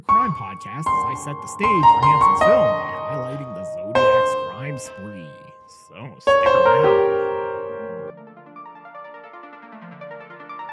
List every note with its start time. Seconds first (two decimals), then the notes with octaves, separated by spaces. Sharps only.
0.09 C#6
0.86 C6
1.63 C6
1.83 A#5
2.03 C6
2.21 C#6
2.41 D#5
3.95 C5
6.27 C#5
6.46 C5
6.65 A#4
6.84 G4